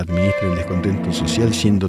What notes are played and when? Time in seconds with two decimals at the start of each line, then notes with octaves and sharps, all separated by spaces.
0.11 C5 D5
0.61 F2 E3 A#3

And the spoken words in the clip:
administren el descontento social siendo